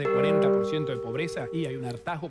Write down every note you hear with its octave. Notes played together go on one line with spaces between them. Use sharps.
G3 G4 A#4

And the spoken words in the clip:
de 40% de pobreza y hay un hartazgo